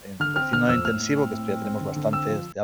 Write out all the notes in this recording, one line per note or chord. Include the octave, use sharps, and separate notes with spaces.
D3 F6
C4 F6
D3 F6
F2 E6
A2 F6
A2
C4
A2
C4
C4
D3
D3
C4 E6
F3